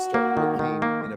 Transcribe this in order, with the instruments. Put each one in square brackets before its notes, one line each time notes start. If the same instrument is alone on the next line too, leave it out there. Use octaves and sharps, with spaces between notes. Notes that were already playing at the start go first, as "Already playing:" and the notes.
Already playing: [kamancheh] F#4
[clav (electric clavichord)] A#3
D#3
D#3
A#3